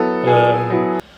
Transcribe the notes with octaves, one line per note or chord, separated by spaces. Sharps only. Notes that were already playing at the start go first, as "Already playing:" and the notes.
Already playing: F#3 B3 E4 A4
G#4
F#3 B3 E4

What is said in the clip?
Ähm,